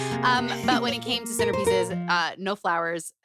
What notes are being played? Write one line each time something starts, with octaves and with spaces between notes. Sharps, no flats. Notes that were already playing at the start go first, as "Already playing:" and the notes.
Already playing: C3 G#4
A#3
C3
A#3
A#2
A#3
A#2 A#4
C5
A#2 A#4
F3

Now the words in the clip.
Um, but when it came to centerpieces, uh, no flowers.